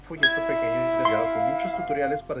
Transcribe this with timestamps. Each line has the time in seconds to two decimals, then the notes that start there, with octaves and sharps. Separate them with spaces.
0.23 E4 G#6
1.05 F5 C6